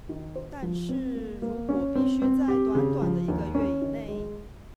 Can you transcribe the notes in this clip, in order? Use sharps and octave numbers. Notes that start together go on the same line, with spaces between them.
D#3
C5
F3
C4
A#3
A#3
C#4
C4
C4
G4
C#3
F3
D#2
C#4
D#3
G#3